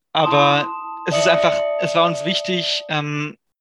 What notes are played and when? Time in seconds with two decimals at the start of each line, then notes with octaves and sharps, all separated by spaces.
0.23 E4 A5 C6 D#6 E7
1.11 D5 E5 A5 D#6 C#7 F#7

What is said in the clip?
Aber es ist einfach, es war uns wichtig, ähm,